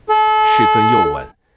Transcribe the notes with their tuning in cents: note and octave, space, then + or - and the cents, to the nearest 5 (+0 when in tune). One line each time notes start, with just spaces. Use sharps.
A4 -35